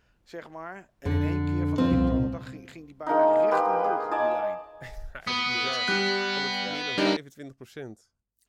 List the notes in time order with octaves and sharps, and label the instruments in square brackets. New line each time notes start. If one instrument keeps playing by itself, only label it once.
[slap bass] F2 [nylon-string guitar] D3
[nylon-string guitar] F3 C4
[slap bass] C2 A#2
[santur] G#3 A#3 D4 D#4
A#3 G4 B4 C5
A#3 G#4
D5 D#5 G#5 A5
[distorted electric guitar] B3 [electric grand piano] D#6
[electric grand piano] G3 F#6 C#7
[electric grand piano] G3 D4 D#4 [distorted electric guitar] A#3 A#4